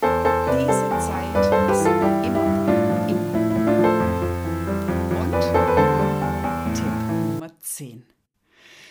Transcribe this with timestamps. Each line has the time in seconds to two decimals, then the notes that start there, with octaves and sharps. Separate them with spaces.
0.02 E2 A4 C5
0.24 E2 A4 C5
0.47 C3 B4 D5
0.68 G3 A4 C5
0.91 E2
1.14 E2
1.35 G2 B4 D5
1.52 G2 A4 C5
1.68 G4 B4
1.79 E3
1.85 F4 A4
2.01 G3 E4 G4
2.23 G2
2.35 E4 G4
2.46 G2
2.68 A2 D4 F4
2.90 F3
3.12 F3
3.34 A2 E4
3.50 E4
3.56 A2
3.67 D4 F4
3.78 F3
3.84 A4 C5
4.00 F2
4.22 F2
4.45 E3
4.67 G3
4.88 F2
5.11 F2
5.33 E2 B4 D5
5.54 E2 A4 C5
5.67 B4
5.77 D3 A4 C5
5.99 G3
6.21 E2
6.44 E2
6.66 A2
6.87 A2
7.09 E3